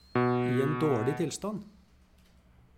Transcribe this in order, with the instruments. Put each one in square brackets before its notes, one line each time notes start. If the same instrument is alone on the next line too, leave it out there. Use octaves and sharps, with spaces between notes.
[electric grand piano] B2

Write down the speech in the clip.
i en dårlig tilstand.